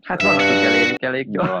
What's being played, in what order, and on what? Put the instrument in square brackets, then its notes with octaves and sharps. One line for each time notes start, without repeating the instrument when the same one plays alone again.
[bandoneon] G2 [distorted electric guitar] E5
[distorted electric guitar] F#4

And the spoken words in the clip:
Hát van, akik elérik elég gyorsan.